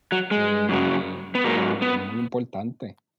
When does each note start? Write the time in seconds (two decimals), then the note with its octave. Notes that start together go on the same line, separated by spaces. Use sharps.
0.12 F#3
0.31 G#3
0.69 F#2 C#3 F#3
1.35 B3
1.44 G#2 F#3 A#3
1.82 B3